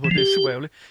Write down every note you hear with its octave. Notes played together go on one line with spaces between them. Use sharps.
E3
F3
G4